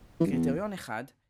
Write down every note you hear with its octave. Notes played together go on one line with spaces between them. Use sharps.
E3
G2
E2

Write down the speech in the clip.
קריטריון אחד,